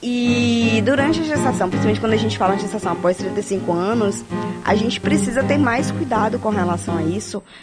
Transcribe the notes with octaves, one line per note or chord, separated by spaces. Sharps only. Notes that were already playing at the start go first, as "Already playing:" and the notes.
G#2 D#3 A#3 C#4
G#2 D#3 A#3 C#4
A#2 F3 G#3 D#4
A#2 F3 G#3 D#4
G#2 D#3 G3 C#4
G#2 D#3 G3 C#4
C3 F3 G#3 C#4 G4
C3 F3 G#3 C#4 G4
A#2 G#3 C#4
A#2 G#3 C#4
A#2 F3 G#3
A#2 F3 G#3
F2 C#3 G3
F2 C#3 G3
G#2 D#3 G3 C4
G#2 D#3 G3 C4
G2 D#3 G3 C4
G2 D#3 G3 C4
G2 G3 C4 F4